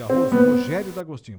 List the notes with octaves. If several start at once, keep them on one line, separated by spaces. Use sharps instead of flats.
C4
B3